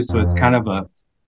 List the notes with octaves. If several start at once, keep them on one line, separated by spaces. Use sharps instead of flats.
F2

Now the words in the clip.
So it's kind of a